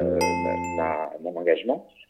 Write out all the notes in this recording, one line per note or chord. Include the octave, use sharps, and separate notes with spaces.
F2
A5 C7
E7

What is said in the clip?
ma, mon engagement.